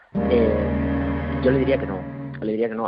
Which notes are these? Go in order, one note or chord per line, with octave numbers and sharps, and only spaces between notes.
D#2 C#3 G3 G#3 A#3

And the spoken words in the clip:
eh, yo le diría que no. Le diría que no.